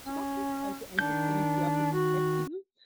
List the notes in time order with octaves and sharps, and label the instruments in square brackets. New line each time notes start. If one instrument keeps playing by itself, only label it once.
[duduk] C#4
[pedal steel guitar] D#3 G6 [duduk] D4
[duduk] F#4